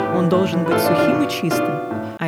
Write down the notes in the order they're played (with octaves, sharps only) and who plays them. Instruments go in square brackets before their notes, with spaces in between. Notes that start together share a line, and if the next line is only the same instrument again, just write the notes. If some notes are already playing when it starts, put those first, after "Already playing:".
Already playing: [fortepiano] A2 E3 G4 B4
E3
A2
E3
B4
A2 F4 A4
D4 F4
E3
D4 F4
B2
B2 D4 F4
A2